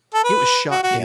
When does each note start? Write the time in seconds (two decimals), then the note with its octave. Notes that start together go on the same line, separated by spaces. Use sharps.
0.14 A4
0.24 B4
0.71 F#4
0.83 F#4